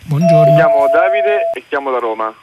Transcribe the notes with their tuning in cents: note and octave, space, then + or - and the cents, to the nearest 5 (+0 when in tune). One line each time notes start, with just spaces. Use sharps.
E5 +25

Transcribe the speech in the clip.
Buongiorno. Mi chiamo Davide e chiamo da Roma.